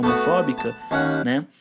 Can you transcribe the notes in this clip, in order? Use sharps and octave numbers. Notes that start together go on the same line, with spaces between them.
A3 B3 F#4
A5
D#2 C#4 F#5